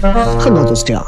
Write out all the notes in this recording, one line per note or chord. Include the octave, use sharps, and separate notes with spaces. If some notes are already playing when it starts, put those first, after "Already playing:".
G3
A#3
A#2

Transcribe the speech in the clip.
很多都是这样。